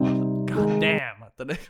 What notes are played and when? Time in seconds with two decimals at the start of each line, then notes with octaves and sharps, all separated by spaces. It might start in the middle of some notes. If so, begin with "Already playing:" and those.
Already playing: C3 G3 C4 D#4
0.55 D#3 G#3 D#4